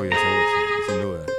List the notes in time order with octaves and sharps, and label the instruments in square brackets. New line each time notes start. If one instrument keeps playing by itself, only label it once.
[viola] G#4 [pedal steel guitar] A#5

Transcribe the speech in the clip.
obvio, seguro, sí, sin duda.